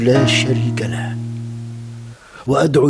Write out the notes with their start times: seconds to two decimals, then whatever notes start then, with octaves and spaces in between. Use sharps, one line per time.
0.15 A#2 D#4 E4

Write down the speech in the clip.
لا شريك له وأدعو